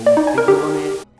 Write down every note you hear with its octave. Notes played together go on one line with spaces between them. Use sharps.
D5
D#4
G#5
A#4
G4